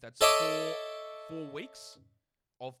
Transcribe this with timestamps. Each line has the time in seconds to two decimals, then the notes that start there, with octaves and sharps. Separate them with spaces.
0.21 A4 C#5 D#5 E5 A5 D6